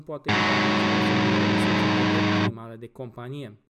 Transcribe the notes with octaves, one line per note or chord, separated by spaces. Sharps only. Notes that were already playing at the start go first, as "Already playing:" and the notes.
G#2 F#3